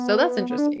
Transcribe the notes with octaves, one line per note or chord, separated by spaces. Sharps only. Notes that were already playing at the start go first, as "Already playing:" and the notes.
Already playing: B3
B3
D4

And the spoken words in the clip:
So that's interesting.